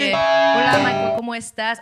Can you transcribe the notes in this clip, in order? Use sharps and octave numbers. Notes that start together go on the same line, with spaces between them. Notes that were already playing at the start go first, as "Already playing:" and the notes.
C#3 E5 G#5
D2 G#2 G3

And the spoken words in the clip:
euh, Hola, Michael, ¿cómo estás?